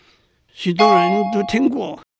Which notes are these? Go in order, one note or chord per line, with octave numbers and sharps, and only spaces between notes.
F5 G#5 C#6